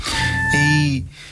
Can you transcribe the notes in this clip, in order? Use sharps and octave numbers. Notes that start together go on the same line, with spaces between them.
B1 F2 A5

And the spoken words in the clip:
Y